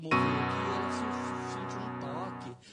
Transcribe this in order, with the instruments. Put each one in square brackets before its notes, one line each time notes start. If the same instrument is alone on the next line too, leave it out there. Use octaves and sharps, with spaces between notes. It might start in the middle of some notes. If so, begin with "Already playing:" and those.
[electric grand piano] F#2 B2 C#6 E6 A#6 D#7